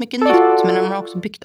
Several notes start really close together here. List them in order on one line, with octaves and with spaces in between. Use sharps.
A4 D5 F#4 F4